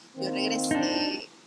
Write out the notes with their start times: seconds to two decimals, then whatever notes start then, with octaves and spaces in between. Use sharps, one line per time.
0.17 D#3 A#3 C4
0.71 D4 D#4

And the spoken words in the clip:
yo regresé,